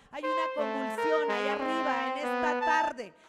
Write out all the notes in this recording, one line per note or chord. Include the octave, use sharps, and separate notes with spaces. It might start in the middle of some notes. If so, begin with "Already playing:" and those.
C5
A3
A#4
G#3
C4
B3
A5